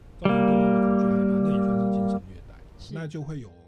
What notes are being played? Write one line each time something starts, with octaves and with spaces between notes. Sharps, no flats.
G3 A#3